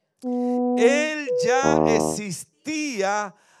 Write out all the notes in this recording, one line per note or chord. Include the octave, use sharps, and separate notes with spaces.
B3
B4
D#2